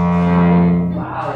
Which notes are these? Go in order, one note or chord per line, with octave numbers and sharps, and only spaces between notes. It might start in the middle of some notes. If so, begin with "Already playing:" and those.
Already playing: F2